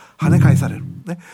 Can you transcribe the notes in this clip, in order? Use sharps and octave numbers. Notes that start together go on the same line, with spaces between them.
G2 C3 D#3 F3